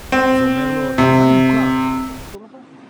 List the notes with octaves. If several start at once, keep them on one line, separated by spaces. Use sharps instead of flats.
C4
C3